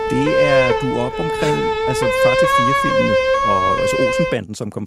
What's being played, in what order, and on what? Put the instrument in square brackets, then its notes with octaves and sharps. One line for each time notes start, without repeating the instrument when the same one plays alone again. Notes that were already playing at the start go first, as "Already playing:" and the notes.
Already playing: [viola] A4
C5
A4
A4
C5
C#5
C5
C#5
C5